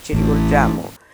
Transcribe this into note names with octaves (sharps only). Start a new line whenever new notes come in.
A1